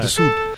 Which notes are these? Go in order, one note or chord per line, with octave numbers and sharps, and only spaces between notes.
A4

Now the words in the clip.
the suit.